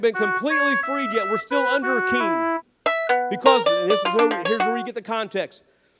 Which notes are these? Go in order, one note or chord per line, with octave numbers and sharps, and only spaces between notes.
F#4
C#5
E5
E5
B4
F#4
E4
E5
B3
A#4
D5
D5
F4
D4
F3
C#5
F#4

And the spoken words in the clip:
been completely freed yet. We're still under a king. Because, and this is here's where you get the context